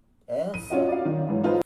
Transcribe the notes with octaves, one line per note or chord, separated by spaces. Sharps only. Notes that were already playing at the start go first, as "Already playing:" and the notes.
D#7
C#4 F4 F#4 D#5
D5 F5
D#3
G#2 E3 F#3
D#4 F4 A4 B4 C5